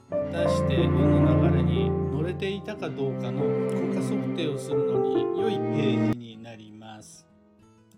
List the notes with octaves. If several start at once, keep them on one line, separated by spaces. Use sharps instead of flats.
F2 D3 G3 D5
D5
C5
F4
D4
D#4
F4
G4
C3 G3 C4
A4
A4
G4
F4
A#2 A3 D#4 G4